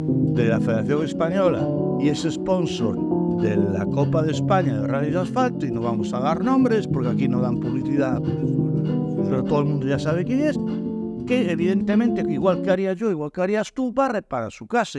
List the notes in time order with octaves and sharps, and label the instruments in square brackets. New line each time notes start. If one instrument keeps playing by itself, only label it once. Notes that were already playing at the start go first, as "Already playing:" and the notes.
Already playing: [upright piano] D#3 C4
C3
D#3
G#3
B3
D#4
F#3
C#4
F#3
C#4
E4
D3
F#3
B3
D#4
D#4
F#3
F#3
F3
A#3
D#4
F3
A#3
G3
G3
G3
C#3
C#3
C#3
C#3
C#3
C#3
C#4
A#3
C3
A3
F3
D4
F3
G#3
F3
B3
F#3
B3
D3
F#3
D#3
G#3
F4
D#3
D#4
D#4
D#4
C4
D#3
D#3
C3
D#3
G3
B3
B3
G3
C#4
A#3
C#4
C#4
D3
D3
B3
F3
A3
D4
A3
F4
B2
G#3
G#3
G#3
A3
A3
F4
F4
F3
C#4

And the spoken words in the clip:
de la Federación Española y es sponsor de la Copa de España de Rally de Asfalto, y no vamos a dar nombres porque aquí no dan publicidad por eso. Pero todo el mundo ya sabe quién es, que evidentemente, igual que haría yo, igual que harías tú, va a reparar su casa,